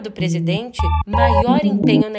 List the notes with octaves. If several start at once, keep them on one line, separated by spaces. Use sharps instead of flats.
E3
D#2 A5 D6
E2 C#5 G#5 A#5 B5
F#3 A#3 B3
G3 G#3
D#3 B3 C4 D#4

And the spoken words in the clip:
do presidente maior empenho na